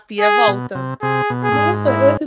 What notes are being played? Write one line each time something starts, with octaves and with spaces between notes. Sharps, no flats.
G#4
B2
C3
C3 G#4
B2
G#4
A2
G#2
E4